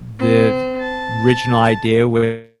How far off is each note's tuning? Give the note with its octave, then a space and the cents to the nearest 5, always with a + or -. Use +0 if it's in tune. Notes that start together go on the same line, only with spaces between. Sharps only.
C4 -30
A5 -5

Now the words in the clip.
the original idea with